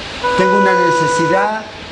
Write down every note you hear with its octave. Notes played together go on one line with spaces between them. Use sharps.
B4